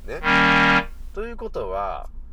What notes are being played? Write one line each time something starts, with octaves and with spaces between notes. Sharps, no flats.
D#3 G3 A#3 C#4